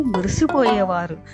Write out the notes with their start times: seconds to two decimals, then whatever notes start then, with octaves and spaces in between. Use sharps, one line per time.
0.14 B4
0.49 F4
0.66 B3 F#4 B5